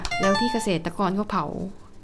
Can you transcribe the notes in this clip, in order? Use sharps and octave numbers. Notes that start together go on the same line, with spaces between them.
F5
D5
A5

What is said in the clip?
แล้วที่เกษตรกรก็เผา